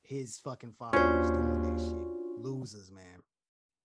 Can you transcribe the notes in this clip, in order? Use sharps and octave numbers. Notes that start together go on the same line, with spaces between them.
D#2 C#4 D4 F4 F#4 C5